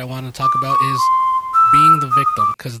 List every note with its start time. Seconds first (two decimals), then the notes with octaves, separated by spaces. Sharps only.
0.42 D6
0.69 C#6
0.98 C6
1.54 E6
2.11 D#6
2.25 D#6
2.38 D6